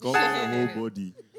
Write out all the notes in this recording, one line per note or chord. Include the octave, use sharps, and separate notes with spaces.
G#4 F#5 A5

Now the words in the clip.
Cover your whole body,